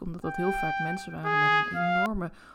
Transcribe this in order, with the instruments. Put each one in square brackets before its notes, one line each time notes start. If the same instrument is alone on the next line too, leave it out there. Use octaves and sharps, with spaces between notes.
[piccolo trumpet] G5
G#4
F5